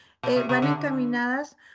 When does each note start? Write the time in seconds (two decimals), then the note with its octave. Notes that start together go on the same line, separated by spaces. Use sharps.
0.23 B2
0.36 C3
0.49 C3
0.62 D3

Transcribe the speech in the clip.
eh, van encaminadas